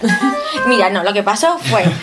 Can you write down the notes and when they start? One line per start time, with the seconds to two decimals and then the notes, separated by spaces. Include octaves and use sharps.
0.09 G#5
0.20 G4
0.32 D5
0.44 D#5
0.56 C5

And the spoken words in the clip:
¿eh? Mira, no, lo que pasó fue.